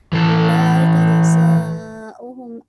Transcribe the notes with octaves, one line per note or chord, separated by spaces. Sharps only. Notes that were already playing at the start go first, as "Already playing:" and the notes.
E3 A4